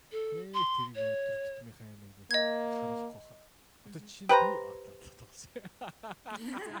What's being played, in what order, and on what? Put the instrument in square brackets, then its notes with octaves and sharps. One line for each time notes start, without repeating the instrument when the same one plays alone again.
[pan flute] A4
C6
C#5
[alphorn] A#3 [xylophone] D#5 G#6
[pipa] G4 B4 C5 A#5